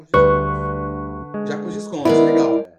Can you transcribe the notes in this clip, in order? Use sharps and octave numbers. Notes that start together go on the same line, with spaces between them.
D2 D3 G3 B4 C#6 F#6
G#3
D#3 G#3 B3 E4 A#4 D5